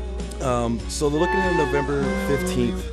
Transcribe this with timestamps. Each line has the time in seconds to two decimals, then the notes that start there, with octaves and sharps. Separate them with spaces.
1.16 F#4 A5
2.00 G3 C5
2.40 F#3